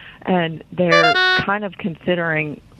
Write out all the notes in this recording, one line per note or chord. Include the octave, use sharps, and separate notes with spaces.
D5
F5
F#4